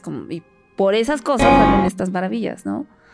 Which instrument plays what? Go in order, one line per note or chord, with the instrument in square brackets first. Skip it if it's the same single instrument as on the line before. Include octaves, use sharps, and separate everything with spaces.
[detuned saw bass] F#1 [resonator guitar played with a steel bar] F3 C#4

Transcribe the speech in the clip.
Como, y por esas cosas salen estas maravillas, ¿no?